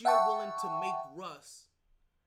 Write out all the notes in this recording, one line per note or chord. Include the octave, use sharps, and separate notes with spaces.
E5 F#5 G5 A5 C#6